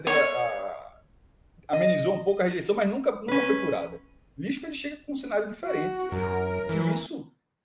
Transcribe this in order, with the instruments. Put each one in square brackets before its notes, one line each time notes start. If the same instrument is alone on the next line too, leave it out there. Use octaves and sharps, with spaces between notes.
[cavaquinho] C#5
[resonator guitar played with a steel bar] D#5
C#4 B4
[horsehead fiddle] F#4
[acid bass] F#2 [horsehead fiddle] A#4
[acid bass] E3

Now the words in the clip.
teve a, a, amenizou um pouco a rejeição, mas nunca, nunca foi curada. Lisca ele chega com um cenário diferente. E isso,